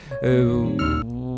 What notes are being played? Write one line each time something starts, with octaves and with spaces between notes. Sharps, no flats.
C#5
B2 A#3
F2 D#3
D#3 G3 C4
D#2 C#3 D4 C6 E6 F6 C#7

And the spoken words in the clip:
Э,